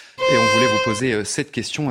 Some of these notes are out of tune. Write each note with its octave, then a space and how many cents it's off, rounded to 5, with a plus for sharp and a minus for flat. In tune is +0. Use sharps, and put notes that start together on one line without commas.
C5 -10